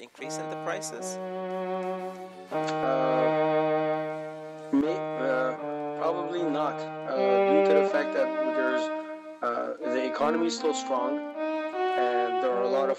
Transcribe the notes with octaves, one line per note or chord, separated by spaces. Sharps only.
D#3
F#3
D#3
D#3
D3
D#3
G3
D#4
D#4
A#3
C4
D4
D#4
F#4
G3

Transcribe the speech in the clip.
increase in the prices? Uh, may, uh, probably not, uh, due to the fact that there's uh, the economy is still strong, and there are a lot of